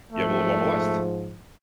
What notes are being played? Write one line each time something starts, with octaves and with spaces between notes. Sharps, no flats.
G#2 F3 A3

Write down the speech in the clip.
Я был во власти.